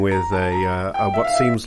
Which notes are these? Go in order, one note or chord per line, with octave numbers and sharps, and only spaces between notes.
A#5
A5
A#5
G5
E5
F5
E5